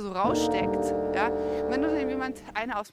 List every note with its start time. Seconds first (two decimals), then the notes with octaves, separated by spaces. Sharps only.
0.24 D2 A#3 D#4
0.62 G3